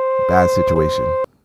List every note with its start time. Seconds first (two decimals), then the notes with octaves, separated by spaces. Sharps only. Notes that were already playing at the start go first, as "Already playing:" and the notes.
Already playing: C5
0.76 C5